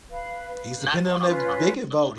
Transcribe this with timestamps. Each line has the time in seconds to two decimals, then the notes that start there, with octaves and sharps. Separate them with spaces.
0.09 B4 F5 B5
1.24 C#4 F4 B4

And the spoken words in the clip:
he's depending on that bigot vote.